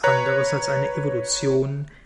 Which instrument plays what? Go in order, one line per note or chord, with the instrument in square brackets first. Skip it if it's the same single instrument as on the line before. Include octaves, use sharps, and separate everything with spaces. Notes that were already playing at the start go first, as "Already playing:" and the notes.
[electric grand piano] B4 C#5 A#5 F#6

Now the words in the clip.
anderes als eine Evolution,